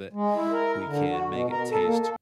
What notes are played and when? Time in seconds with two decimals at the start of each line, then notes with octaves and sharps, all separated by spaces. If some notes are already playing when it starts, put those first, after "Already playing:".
0.13 G#3
0.35 E4
0.52 A#4
0.85 D3
1.10 F#4
1.28 B2
1.50 A#4
1.71 A4
1.84 A#3
2.02 A4